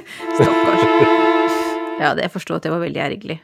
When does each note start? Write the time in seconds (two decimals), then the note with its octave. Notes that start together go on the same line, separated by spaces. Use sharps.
0.22 E4 F4 A4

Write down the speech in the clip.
Stakkars. Ja, det jeg forstår at det var veldig ergerlig.